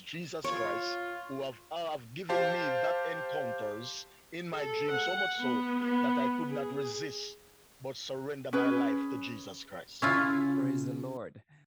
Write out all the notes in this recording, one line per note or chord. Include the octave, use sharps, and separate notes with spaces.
F4 C#5
G4 C5 F5 A5
A4
F#5
B3
B3
G#4
C#4 G#4 B4
C#3 C#4 E4 F4